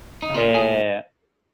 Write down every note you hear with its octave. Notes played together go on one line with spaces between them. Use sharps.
D#4
C#3
A#2 F4
G#4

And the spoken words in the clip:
é,